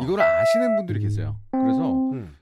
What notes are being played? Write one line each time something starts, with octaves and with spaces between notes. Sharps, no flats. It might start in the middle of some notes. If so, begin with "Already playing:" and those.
E5
G#2
C4